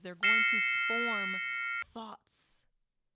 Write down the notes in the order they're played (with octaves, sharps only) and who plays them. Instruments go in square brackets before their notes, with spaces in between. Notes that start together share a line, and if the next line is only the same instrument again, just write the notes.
[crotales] F6 A#6 C7 C#7 E7